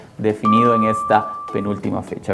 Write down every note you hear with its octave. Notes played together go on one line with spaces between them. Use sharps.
D6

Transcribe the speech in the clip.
definido en esta penúltima fecha.